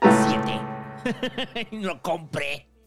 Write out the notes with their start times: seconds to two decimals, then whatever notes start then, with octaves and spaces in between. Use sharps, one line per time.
0.02 C#2 A2 A3 B4 A5 A#5